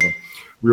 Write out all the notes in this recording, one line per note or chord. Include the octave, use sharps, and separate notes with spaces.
C7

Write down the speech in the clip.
them. We